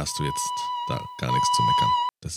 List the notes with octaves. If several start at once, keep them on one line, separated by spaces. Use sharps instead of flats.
B5
B5